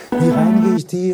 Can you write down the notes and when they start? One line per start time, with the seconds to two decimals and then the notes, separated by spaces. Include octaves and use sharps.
0.12 B3
0.31 A3
0.50 A3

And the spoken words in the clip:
wie reinige ich die.